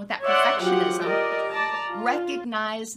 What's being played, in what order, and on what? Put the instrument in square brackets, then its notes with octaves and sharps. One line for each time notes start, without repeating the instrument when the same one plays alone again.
[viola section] C#5 D5 E5 F#5 C6
F3 F#3 F#4 G4 F#5
G4 A#4 D5 D#5
D5 A5 A#5
F4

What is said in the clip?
with that perfectionism, recognize